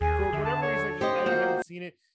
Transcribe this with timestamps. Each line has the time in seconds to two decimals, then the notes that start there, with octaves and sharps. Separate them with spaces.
0.01 D#2 G#4 G#5
0.33 D3 E5
0.45 A5
0.62 A4 C#5
1.01 G4 C5 D#5 C6
1.26 A#3 F4 F#4 G6